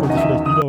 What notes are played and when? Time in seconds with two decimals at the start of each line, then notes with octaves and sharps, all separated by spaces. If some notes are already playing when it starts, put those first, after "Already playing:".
Already playing: E2 D#3 F#3 C#4
0.10 D#5
0.17 E5
0.46 D#6